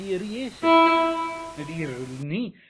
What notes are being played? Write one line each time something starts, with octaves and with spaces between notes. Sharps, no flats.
E4